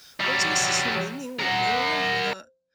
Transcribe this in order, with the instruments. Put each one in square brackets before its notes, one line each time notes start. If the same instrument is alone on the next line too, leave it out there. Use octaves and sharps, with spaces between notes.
[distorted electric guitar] F#3 G3
A#4 F#5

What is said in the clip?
我说这个事情明明我没有任何的，